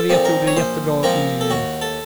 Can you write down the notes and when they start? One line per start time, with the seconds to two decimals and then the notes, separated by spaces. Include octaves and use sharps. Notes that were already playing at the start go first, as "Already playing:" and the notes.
Already playing: A4
0.09 A#2 F3 C4
0.25 A#4
0.47 C#5
0.56 A#1 C5
1.03 A#2 F3 C4 A#4
1.41 A4
1.50 D#2 F#4
1.82 A4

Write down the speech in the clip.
vet gjorde det jättebra i